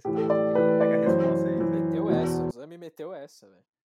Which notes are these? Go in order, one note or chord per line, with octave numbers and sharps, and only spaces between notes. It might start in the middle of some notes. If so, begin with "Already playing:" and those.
A2 E3 G4
A4
D5
A2 E3 B4
D5
F#2 E3 C5
F#2 E3
E2 B2